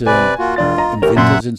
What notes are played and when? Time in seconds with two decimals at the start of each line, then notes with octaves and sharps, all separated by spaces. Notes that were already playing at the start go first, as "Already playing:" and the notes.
0.06 C3 B4 D5 G#5
0.39 A#3 F4 F#4
0.56 E1 D4 F4 A6
0.78 D#5 A#5
1.02 D3 E3 A3 G4 A#4 C#5
1.16 F#2 A#2 E5 F#5 C6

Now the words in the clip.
ähm, im Winter sind